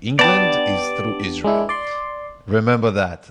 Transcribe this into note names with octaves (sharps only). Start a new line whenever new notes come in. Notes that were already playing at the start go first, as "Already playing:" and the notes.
B3 D4 G4 D5 A5
G#3 D4 E4
D5 C6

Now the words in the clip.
England is through Israel. Remember that.